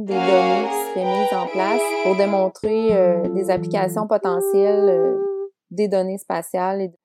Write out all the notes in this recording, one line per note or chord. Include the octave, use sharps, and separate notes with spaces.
A#3 C#4 F#4 F5 F#5 G#5
G#4 A#4
B4 G5 A#5
E4 G#4 E5 D7
A4
F#3
F4
E3
G4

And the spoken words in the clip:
des données qui serait mise en place pour démontrer euh, des applications potentielles euh, des données spatiales.